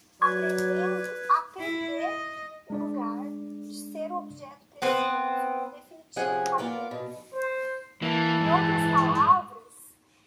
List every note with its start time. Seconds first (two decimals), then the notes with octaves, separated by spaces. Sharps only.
0.22 F#3 B4 D5 G#6
1.59 E4
1.99 D#5
2.70 G#3 D4 D5
4.82 B3 C4 B4
6.16 C3 F3 C#4 G#4 F#5 G#5
6.58 A#3 B3 F4 A#4 D5
6.91 B2
7.33 C5
8.02 E3 A#3 A5
8.41 G2 G#3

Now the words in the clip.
aprendendo a perder o lugar de ser o objeto precioso, em definitivo, para o. Em outras palavras,